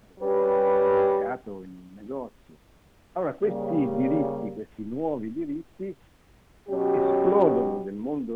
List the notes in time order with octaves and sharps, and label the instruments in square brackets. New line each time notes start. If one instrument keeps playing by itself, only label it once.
[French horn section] G3 C#4 G4 B4
C#3 G3 A#3
B2 F#3 C#4 G4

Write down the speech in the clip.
al supermercato o in un negozio. Allora questi diritti, questi nuovi diritti esplodono nel mondo